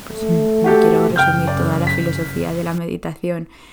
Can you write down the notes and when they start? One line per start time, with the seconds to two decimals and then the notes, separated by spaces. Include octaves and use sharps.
0.13 A3
0.64 F#4 G4 A4
1.16 F#2 C#3 G5 F6 G6
1.47 D5
1.87 B6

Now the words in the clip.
Pues no quiero resumir toda la filosofía de la meditación